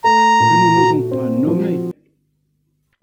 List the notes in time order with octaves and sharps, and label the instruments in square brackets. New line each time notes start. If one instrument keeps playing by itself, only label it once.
[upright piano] A3 [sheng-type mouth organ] A#5
[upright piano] A#2
F#4
C4
F3